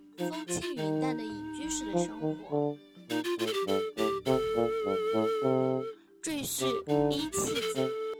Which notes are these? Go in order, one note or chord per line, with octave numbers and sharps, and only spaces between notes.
F3 D#4
D#4
F3 F4
F4
D#3 D#4
F3
D#3
D3
A#2 D#4
F4
A2 F4
A4
G4
G2 A4
A2 G4
C3 A4
A#2
G2
A2
C3
C3 G4
D3 D#4
D#4
G4
A4
A#4
A4
C3 A4